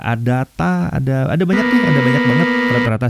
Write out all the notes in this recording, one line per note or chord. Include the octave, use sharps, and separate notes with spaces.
A#3 B3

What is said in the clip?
Adata, ada ada banyak deh, ada banyak banget. Rata-rata